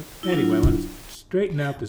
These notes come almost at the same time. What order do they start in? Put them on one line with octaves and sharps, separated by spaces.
E4 F#3 D4 F4